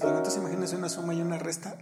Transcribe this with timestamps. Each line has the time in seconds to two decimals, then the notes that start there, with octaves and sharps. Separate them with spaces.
0.01 C#4 F#4 A#4 D#5 E5